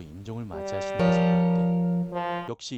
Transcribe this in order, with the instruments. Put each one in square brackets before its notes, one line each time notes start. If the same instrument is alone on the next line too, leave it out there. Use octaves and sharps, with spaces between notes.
[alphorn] G3
[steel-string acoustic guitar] F3 A#4 C#5
[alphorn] F3